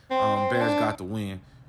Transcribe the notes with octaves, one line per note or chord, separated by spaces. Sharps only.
C4
C4
C4
D4